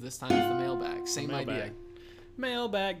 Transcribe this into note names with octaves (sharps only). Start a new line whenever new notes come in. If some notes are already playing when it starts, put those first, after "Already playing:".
F4 F#5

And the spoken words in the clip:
this time it's the mailbag. Same idea. Mailbag. Mailbag.